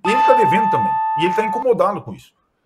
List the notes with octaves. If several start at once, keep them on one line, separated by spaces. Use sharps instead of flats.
A5 D#6 A6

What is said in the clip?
Ele tá devendo também. E ele tá incomodado com isso.